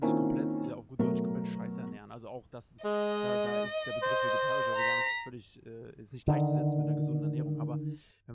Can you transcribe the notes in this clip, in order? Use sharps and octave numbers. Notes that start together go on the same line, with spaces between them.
D#3 A#3 C4 C#4 E4 F4
B2 F#3 A3 A#4
G#3 D#5
C5
A#5 B6
D3 D#3